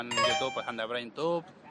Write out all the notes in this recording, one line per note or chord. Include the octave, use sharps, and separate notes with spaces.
A#5
C#5
D#5
G5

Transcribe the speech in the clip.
en YouTube pues Underbrain Tube